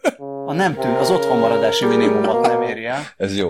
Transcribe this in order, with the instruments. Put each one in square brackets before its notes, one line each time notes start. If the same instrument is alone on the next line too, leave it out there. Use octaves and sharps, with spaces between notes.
[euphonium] C#3
[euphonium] C3 [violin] A#4
[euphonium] C#3
[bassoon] G3 [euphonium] G#4
[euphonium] B2 [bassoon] A#3